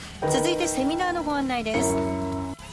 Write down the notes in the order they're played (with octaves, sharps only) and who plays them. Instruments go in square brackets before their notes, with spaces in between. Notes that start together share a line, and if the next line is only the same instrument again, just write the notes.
[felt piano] D#3 A#4 B4 G5
F#2 E4 A#4 C#7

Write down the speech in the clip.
続いてセミナーのご案内です。